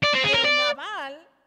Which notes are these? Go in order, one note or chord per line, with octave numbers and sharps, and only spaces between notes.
D5
C4
G#4
A#4
D5